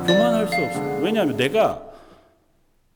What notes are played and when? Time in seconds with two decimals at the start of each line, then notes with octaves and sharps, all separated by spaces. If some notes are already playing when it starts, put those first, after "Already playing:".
Already playing: F2 D3 F3
0.08 D5
0.52 F5
0.74 D3 G#3 B3 D4